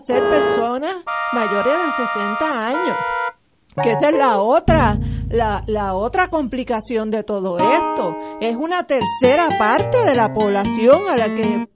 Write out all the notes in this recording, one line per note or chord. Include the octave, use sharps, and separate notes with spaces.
A1 E2 G2 A#2 A3 G#4
D#5 F5 A#5 D6
A#4 B4 F5
D3 C#5 F#5 G#5 A#5
A4 C5
G#1 E2 C#3 A#3
D#4 G#4
A#5
A4
G4
A#2
C3
B3
A#3
C#5
A3
A#3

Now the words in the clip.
ser personas mayores de 60 años que esa es la otra, la, la, otra complicación de todo esto. Es una tercera parte de la población a la que